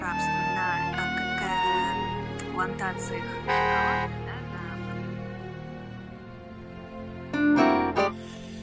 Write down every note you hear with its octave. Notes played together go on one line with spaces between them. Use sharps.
A5
F#5
A#5
G#4 C5 F#5 G5 A#5 B5
D4
G3 A#3 C4 E4 F#4 A#4
G3 G#3 G4 C#5 D5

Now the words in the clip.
рабство на а, как, э, плантациях шоколада,